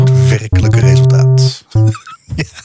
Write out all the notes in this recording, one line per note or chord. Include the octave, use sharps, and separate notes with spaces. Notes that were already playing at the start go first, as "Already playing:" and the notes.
Already playing: C3
F#2
A2
A#2
C3
A2